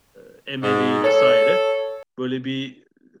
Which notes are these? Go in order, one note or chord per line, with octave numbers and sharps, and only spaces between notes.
G#2
A4 C#5